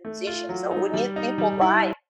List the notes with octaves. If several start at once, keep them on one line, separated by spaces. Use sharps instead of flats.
A3
F4
F#3
D#4
G3
D#4
G3
E4